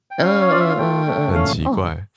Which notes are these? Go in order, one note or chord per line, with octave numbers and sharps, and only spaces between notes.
G5
C#4 F5
C#5
F4 D5
E5
F5
A3 G5
A3
C#4 F5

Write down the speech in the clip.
嗯嗯嗯嗯，很奇怪，哦、